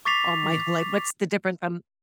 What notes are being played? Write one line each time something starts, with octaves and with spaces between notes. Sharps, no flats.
C#6 D6 A6 B6 C7 F7